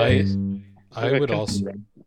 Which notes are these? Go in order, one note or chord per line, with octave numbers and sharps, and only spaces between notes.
G2
G2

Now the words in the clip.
I- I would like- also